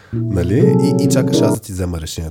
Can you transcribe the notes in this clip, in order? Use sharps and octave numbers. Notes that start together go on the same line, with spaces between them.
A#2 E4
C3 F3 F#3 C4 G#4 A4
D#3 C4 C#4
D4 E4 G#4 A#4 D5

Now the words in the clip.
нали? И, и чакаш аз да ти взема решение.